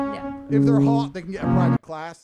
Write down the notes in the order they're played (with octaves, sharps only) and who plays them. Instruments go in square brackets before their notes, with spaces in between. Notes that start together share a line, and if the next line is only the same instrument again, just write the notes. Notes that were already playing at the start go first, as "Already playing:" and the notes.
Already playing: [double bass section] C#4
[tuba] C#3
[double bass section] C3 F3 A#3 C#4